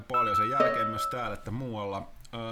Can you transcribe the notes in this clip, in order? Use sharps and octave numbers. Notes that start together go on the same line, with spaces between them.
E6
C#5 D#5